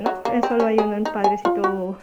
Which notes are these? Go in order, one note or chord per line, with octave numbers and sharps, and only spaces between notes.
F#3
A#3
C4
C#4
G#4
D#4
G#5
F4
F#4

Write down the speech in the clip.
¿no? Solo hay un padrecito